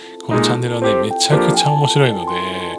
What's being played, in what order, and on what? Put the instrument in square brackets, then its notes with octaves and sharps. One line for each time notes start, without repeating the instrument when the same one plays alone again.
[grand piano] A#2 G#3 D#4
C4 G4 C5
F3 A#3 D4 G4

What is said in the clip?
このチャンネルはねめちゃくちゃ面白いので